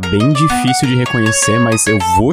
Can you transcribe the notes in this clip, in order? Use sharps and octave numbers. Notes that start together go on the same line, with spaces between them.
A#4
D#5
D5
B3
F#5
A#4
C#5
C#5
C#5
D#6
C#5
A4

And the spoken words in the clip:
bem difícil de reconhecer, mas eu vou